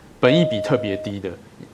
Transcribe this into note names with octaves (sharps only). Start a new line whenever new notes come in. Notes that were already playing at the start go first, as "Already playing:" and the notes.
D#5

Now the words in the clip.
本益比特别低的。